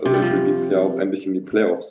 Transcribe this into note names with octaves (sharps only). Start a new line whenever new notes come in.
C3
G3
F3